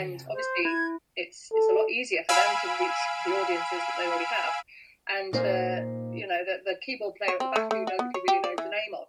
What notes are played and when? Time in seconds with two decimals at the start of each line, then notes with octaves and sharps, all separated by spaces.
0.33 C5
0.65 E4 G#6
1.53 A4
2.29 F5 G#5 B5 E6 D7
5.33 A#2 A#3 D#4 C5 G#5
7.28 C#5
7.40 C4
7.56 A3
7.71 A3
7.87 F#4
7.99 B3
8.14 C#5
8.28 G4
8.44 D5
8.58 E3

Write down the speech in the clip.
And obviously, it's it's a lot easier for them to reach the audiences that they already have, and the you know the, the keyboard player at the back who nobody really knows the name of.